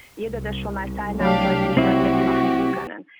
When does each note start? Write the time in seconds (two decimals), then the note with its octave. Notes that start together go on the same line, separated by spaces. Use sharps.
0.23 C2
1.19 F#3 A3 D4 G4 C#5 F5
1.77 C4 E4 F#4 G4